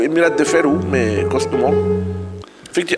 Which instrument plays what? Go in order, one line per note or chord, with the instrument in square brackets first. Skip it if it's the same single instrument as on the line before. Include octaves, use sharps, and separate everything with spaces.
[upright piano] A4
G#4
[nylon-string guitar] E3 [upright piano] F#4
[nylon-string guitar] F#2
E3
[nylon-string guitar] C4 [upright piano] G#4
[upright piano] A4
[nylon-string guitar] C4
[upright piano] G#4
[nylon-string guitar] F#2
[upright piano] G#4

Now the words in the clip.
he mirat de fer-ho, me costa molt. Efecti,